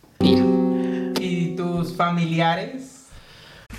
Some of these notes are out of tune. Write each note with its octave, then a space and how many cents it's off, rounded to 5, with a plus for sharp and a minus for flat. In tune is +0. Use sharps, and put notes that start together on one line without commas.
F#3 +0 C4 -35 G4 +0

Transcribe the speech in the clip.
Y ya. ¿Y tus familiares?